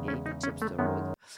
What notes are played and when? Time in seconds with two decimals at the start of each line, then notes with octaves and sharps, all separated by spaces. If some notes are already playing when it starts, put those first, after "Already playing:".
Already playing: E2 C#3 G#3
0.08 C#4
0.26 D#4
0.43 C#4
0.62 A3
0.79 F#2 D#3 G#3 B3